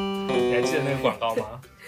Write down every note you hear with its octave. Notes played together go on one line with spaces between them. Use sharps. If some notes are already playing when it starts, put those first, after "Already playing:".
Already playing: G3
C3
B2
C3